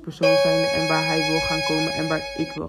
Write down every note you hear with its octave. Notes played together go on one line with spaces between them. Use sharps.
C#5 G#5 C#7